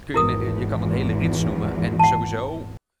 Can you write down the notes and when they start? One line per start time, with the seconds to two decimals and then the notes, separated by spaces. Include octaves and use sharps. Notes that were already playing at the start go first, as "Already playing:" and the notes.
0.14 G#1 E2 E4 A#4 D#6
1.99 F#5 A5